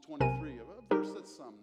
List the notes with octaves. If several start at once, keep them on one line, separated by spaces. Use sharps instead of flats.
B1 C3 A#4 G#5 D#7
G3 D#4 G4 A#4